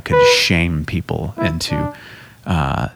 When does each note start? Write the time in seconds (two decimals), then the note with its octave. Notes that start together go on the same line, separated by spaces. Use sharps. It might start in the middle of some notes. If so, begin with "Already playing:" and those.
0.12 B4
1.38 E4
1.70 D4